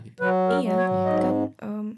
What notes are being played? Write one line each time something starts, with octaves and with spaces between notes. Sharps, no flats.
F#3 B4
A#4
F#3
C#5
G#2 D#5